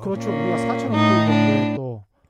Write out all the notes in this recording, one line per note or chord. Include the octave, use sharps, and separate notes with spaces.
A#2 C#4
A2 D#4
D4